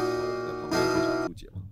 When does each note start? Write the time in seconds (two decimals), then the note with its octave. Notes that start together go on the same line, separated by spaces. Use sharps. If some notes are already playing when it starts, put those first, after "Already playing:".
Already playing: A#2 A#3 D#4 F#4
0.71 B2 A#3 D#4 E4
0.95 E4